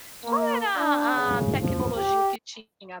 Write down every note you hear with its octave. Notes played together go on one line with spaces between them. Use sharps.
A#3
D4
C#3
F3
G4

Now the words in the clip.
qual era a tecnologia que tinha?